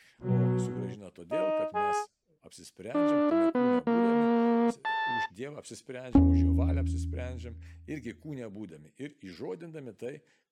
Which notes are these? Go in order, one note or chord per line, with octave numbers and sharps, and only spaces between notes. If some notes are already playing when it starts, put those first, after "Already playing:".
B2 F#3
D#4
G#4
D4
E4
B3
A#3
A5
E2 C#4